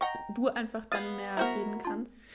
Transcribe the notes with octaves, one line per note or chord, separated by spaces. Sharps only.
D#5 F#5 G5 A#5 C#6
B3 F5 D#6 A6 D#7
B3 E4 F#4 A#4 C5 A#5
D4 F4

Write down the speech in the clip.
du einfach dann mehr reden kannst.